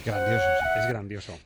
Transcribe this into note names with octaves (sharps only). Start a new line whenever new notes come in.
C5 F#5
C#5
G#5
E5